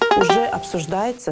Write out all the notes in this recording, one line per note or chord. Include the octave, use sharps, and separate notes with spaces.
A#4
G#4
A#4
G4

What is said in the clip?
Уже обсуждается